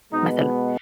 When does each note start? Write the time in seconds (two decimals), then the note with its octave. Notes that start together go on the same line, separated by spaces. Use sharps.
0.12 B2 G#3 B3 D#4